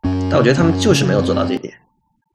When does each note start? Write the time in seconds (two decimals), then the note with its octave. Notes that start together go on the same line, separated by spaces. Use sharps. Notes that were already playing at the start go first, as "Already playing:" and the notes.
0.04 F#2 C#4
0.34 C#3
0.58 C4
0.61 F#2 C#4
0.90 C#3 C#4
1.18 F#2 C4